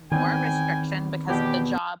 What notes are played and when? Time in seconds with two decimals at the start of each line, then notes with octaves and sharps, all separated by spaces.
0.12 E2 D#3 C4 G5 G#5
1.29 E2 B2 G4